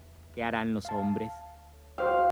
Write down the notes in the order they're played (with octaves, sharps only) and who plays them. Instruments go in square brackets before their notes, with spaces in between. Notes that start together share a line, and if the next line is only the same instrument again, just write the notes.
[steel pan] F5 A5
[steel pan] F#4 C5 G5 [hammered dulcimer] F5